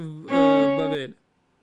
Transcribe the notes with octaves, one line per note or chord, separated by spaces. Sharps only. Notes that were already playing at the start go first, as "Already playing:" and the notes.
C#4